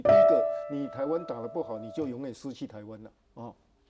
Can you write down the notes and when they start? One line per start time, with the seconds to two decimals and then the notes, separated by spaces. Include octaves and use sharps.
0.05 D5 E5